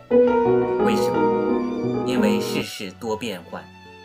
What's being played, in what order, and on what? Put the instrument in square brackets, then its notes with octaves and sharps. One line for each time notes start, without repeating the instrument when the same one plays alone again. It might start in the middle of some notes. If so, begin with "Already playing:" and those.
[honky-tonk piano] B3 [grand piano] B4
[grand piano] A#4
[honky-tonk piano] B2 [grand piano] F#4
[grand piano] F#4
[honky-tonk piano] G#3 [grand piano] G#4
[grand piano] B4
[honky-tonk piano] D#4 [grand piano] A#4
[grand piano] F#4
[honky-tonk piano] B3 [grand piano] F4
[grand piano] A#4
[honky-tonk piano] B2
[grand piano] G#4
[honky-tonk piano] G#3 [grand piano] A#4